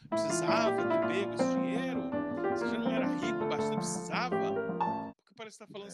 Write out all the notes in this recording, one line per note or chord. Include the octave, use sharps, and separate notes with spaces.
A2 E4
E3 F4
A#1 E4
A#1 G4
F4
A#1
E4
A#1 F4
A#1
F3 C4
F3
F3
E2
E2 D4
E2
F4
G4
E2 F4
A#3
E2
F3 C4
C4
F3 D4
D2 F4
D2 A4
D2 A4
F3
F3
F3
A1 G4
A1
A#4
F3
A5
A1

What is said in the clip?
Precisava ter pego esse dinheiro? Você já não era rico bastante? Precisava? Porque parece que está falando é.